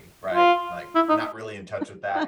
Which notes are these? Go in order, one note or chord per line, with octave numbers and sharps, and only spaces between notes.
F4
E4
D#4